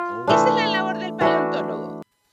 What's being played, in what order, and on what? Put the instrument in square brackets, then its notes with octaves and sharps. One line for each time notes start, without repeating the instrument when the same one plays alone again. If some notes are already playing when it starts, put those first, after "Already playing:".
Already playing: [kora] F4
E3 A3 D4
E3 A3 D4 F#4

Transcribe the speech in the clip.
Esa es la oh. labor del paleontólogo.